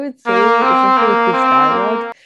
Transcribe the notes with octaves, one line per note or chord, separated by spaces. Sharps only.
A#3
C4
A#3
C4
A#3